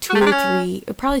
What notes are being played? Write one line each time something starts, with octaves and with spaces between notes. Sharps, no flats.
F#4
A3
C3
D4
C#4